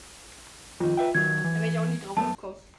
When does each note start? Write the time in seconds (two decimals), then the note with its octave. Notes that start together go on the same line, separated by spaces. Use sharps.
0.80 F2 D#3 F4
0.97 B4 E5 G5
1.15 D#3 F#3 G#6
1.44 E3
2.17 F#2 A3 B3 A5